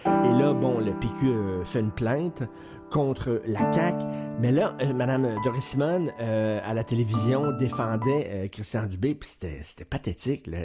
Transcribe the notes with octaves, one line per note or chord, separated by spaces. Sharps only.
E3 G3 D4 G5
D3 A3 D4 A5
B5
B2 A3 D4 D6
E6
D6
B5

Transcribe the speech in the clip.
Et là, bon, le PQ fait une plainte contre la CAQ, mais là, Madame Dorisman, à la télévision, défendait Christian Dubé, puis c'était pathétique, là.